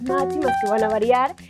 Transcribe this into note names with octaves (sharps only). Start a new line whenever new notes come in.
F#4
G5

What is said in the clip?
máximas que van a variar